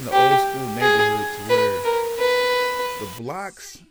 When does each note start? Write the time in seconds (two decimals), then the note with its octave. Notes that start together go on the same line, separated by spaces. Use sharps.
0.12 G4
0.81 G#4
1.50 B4
1.84 A#4
2.19 B4